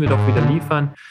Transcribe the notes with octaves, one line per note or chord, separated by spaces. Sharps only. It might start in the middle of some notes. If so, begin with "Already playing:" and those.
G#2
D3